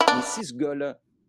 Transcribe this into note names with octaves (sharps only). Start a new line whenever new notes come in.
E4
D4